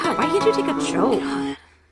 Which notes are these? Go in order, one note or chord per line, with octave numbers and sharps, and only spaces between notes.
E3 E4
E4
C#4
D3
C#3
B2
C#3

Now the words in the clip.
God, why can't you take a joke?